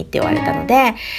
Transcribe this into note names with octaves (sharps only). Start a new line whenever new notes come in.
D#4
C#4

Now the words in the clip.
って言われたので、